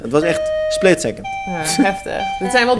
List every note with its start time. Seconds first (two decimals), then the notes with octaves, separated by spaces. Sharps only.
0.23 D#5
1.25 G5
2.20 G5
2.44 B3